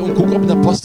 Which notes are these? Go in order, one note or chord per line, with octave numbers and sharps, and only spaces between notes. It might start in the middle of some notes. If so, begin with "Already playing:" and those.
Already playing: G3
A3
G3
D3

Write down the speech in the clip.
und guck, ob in der Post